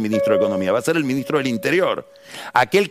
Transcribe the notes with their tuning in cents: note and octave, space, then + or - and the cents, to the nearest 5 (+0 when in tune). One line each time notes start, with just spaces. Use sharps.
C#5 +15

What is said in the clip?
ministro de Economía, va a ser el ministro del Interior, aquel